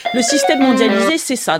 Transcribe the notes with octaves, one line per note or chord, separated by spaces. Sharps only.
F5
C#5
F#5
C4
G3